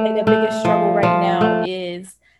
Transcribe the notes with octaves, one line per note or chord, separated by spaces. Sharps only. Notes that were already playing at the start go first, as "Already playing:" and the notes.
Already playing: A3
A3
F3
F3
A3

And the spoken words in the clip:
say the biggest struggle right now is